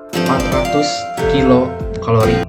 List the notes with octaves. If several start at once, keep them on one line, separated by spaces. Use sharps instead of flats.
G2 F3 C4 A4
C5
D5
D5
F5
F2 C3 A3
A2 F3 C4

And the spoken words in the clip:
400 kilokalori